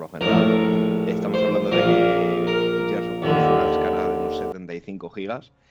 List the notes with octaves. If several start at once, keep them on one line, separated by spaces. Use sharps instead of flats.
A#1 A2 A#4
C5
A#1 A#2 A#4
A#4
D#2 D3